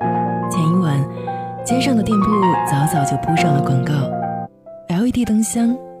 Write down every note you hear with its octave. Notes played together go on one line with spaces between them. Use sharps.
A#2 F3 G#5
G#5
G#5
C6
C#6
C#6
C#6
G#5
G5
A#2 F3 F5
D#6
C#6
C6
A#5
G#5
G#5
G5
F5
G5
A#2 F3 F5
D#5
F5
G5